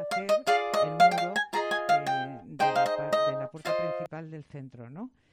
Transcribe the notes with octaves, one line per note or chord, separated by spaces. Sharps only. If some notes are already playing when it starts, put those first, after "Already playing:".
Already playing: D5
F5
D#5
F4 G#4 D5 F5
D#5
F5
G5
F5
G#5
F4 G#4 D#5 A#5
G#5
F5
G5
D#4 G#4 C5 D#5 G5
F5
D#5
D#5
F4 C5 D#5 F5